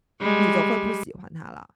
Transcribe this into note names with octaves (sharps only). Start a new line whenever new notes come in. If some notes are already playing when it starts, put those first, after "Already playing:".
G3 G#3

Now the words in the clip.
你就会不喜欢它了。